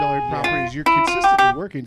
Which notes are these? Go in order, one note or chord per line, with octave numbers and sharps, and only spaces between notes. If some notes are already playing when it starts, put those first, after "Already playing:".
Already playing: G#4
F4
E4
F4
G4
G4